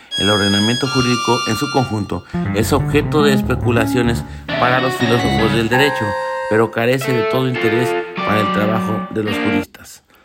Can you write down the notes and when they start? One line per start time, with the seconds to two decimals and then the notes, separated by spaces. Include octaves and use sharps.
0.12 G#6
0.85 D6 F6
2.34 F3
2.45 G2
2.63 F#1
2.80 D3
2.91 A1
3.05 C3
3.19 G#3
3.44 D1
3.62 A2
3.78 C#4
4.05 D2
4.49 E2 C3 D4 E5
4.78 F#4
5.01 F2 A#2 C#4 F#4 A#6
5.19 C#2 F#5 B6
5.38 E2 C#3 G3
5.72 C5 G5 A5 A#5 G#6
7.01 A4 E5
7.56 F4 A4
8.17 F#3 D5
9.28 A#3 D4